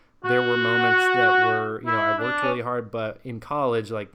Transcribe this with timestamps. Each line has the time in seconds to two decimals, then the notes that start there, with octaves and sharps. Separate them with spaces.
0.24 F#4
1.86 E4
2.19 D4
2.42 C#4